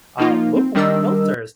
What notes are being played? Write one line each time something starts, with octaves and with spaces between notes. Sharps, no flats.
F3 A#3 D#4 F4
C4
D#3 G3 D4 A#4 D#5 E6